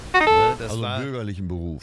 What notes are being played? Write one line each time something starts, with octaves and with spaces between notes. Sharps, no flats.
F#4
D#4
A4